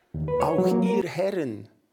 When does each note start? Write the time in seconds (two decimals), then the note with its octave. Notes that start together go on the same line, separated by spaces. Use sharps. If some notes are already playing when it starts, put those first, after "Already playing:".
0.14 D#2
0.28 B4
0.40 C#5
0.58 F#3
0.71 A#3
0.86 A#4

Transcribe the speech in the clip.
auch ihr Herren,